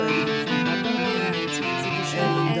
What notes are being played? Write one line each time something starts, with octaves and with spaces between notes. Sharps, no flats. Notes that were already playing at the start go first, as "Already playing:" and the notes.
Already playing: A3
C3
D3
F3 B3
G3
A3
F3
G3 A4
F3
E3
D3
C3 F4
C3
D3
G4